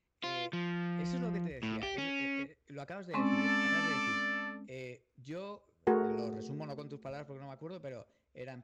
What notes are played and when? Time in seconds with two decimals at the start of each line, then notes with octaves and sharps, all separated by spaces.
0.24 F4
0.53 F3
1.63 A2
1.83 G4
1.98 C#4
3.14 G#3 C4 C#4 A4 D5
5.87 A3 F#4 G#4 A#4